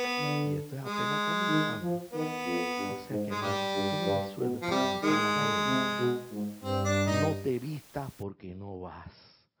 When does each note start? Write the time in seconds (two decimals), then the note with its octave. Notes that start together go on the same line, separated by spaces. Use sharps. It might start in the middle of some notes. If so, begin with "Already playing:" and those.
Already playing: B3
0.19 D3
0.84 G#3
1.48 D#3
1.81 F3
2.13 D#3 B3
2.46 F2
2.77 G2
3.10 G#2
3.30 G#3
3.41 G2 G3
3.74 G2
4.06 G2
4.38 B2
4.62 F3
4.70 C3 G3
5.02 D#3 G#3
5.35 D3
5.67 C3
5.99 B2
6.31 G#2
6.63 G2 C4
6.85 D4
7.07 D#4